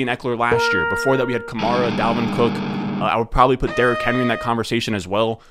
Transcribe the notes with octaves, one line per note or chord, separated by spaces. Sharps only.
A#4
D3 G3 G#3 A#3 D#4 A#4
D#5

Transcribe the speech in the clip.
and Ekeler last year. Before that, we had Kamara, Dalvin Cook. Uh, I would probably put Derrick Henry in that conversation as well.